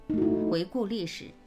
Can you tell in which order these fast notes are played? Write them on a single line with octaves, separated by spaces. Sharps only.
D#4 A3 F#4 E4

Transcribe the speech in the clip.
回顾历史，